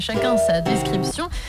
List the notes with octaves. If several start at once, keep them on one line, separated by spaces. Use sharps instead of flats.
E4 G4 A#4 B4 D5 E5
C3 D#3 C4 F#4 G4